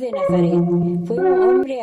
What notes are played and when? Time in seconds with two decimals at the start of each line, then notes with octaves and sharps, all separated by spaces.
0.13 C#5
0.29 F3
1.17 F#4